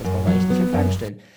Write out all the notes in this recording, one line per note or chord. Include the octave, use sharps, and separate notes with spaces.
F#2
F#3
B3
F#2